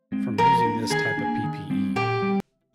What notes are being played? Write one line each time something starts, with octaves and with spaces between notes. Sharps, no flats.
G#3 C4
F3 A#4 A#5
A#3 D4
D#3 G#4 G#5
A#3 D4
D#3
G3 C4
A#2 G4 G5
G3